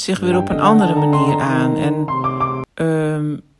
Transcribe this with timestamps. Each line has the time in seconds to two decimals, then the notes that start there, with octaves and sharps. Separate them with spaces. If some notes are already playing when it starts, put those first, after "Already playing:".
0.17 G2
0.33 G5
0.49 D3 D#5
0.64 F#5
0.81 D3 A5
0.97 A#5
1.13 C6
1.28 A#5
1.45 D#3
2.08 C3 C6
2.24 D6
2.41 D6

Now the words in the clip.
zich weer op een andere manier aan. En um,